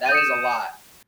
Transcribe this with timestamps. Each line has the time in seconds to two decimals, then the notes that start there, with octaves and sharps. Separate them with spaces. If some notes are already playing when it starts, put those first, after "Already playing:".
0.06 D#7
0.09 G6
0.12 D#6
0.15 C#7
0.17 E7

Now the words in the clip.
That is a lot.